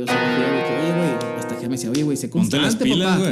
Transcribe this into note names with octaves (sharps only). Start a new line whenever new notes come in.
F3 B3 D#4 A#4 F#5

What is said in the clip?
O sea, dejé ya de que, oye, güey, hasta que me decía, oye, güey, sé constante, pilas, papá.